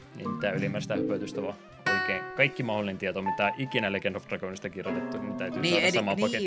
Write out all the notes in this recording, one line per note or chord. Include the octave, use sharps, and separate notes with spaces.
D#3 A#3 A#4 C6 D6
F6
B2 D3 D#3 F3 G3 C#4
C4 D4 D#4 A4 B4 C5
C#4 G#4 A#4
F#4
A5
C3 B3 G#4 A#4 C#5 E5
F#3 D#4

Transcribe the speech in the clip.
Ei mitään ylimääräistä höpötystä, vaan oikein kaikki mahdollinen tieto, mitä ikinä Legend of Dragonista kirjoitettu, niin täytyy niin, saada edi- sama niin paketti.